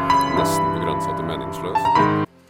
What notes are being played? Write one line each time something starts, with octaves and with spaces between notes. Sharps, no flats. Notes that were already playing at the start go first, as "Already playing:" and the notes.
Already playing: F#2 C#3 E3
B5
G2 E3
A5
A#5
G#2 D#3 B5